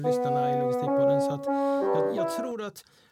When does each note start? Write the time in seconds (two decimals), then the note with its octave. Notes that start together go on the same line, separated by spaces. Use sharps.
0.05 B3
0.87 C#4
1.46 C#4
1.81 G2
2.18 E4